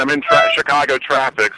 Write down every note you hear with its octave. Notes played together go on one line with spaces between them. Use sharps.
E5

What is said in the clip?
I'm in tra- Chicago traffic.